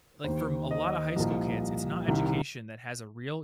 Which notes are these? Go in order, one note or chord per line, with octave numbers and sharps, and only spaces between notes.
D#2 D#3 C5
D#5
C2 A#2 F3
C2 C3 D#3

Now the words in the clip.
like for a lot of high school kids, it's not education that has a real